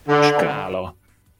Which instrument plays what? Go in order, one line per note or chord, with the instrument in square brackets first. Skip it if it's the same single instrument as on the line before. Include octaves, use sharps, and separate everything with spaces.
[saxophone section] D3